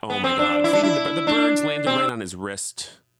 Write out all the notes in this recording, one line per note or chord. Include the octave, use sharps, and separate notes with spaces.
B3
C4
D4
E4
D4
E4
D4
C4